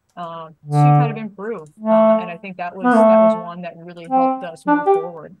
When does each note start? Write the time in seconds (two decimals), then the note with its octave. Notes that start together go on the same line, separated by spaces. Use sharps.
0.66 D3
1.80 A3
2.84 B3
2.95 A3
4.10 C4
4.68 D4
4.87 G4